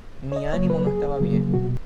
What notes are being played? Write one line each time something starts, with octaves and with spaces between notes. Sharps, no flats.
C#2
C#5
D#5
C#3 F#3 A#3 C#5
B4
C#2 G#4
C#3 F#3 A#3
B2 F#4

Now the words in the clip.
mi ánimo no estaba bien,